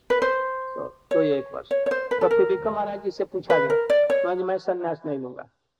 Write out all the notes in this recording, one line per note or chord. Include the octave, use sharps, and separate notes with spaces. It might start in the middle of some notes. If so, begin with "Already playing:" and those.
B4
C5
C#5
C#5
C#5
C5
B4
A4
A#4
B4
A#4
D5
C#5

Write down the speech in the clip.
तो, तो ये एक वर्ष। तो त्रिविक्रम महाराज जी से पूछा गया, महाराज मैं संन्यास नहीं लूँगा।